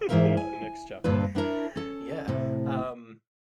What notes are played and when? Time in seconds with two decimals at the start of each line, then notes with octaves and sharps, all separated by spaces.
0.09 G#2 E3 A3 A#4 E5 F5
0.37 G#5
1.04 D2 G2 A#2 D4 F4 B4
1.35 B3 D4 E4 A#4 C#5
1.76 C#4 A4
2.28 A2 C3